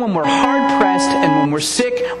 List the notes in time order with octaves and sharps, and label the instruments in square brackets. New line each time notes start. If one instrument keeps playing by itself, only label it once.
[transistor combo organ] C#4 G#5 B5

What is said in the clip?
when we're hard pressed and when we're sick,